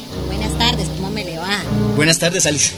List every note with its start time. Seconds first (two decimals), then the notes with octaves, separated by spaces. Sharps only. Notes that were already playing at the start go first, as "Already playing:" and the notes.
0.11 C2 F#2 D#3
1.61 A#1 D3 G#3